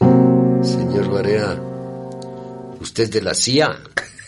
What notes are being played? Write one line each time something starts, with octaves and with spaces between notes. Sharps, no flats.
C3 F#3 A#3 C4